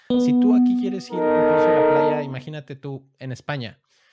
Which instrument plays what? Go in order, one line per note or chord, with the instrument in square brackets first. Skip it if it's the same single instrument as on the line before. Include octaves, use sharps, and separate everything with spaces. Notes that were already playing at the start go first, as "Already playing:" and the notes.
[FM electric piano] B3
[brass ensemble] D#4 A4 A#4